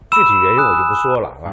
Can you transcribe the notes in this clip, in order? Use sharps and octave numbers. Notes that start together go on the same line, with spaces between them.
B5 E6 E7
G#5 D#6 F#6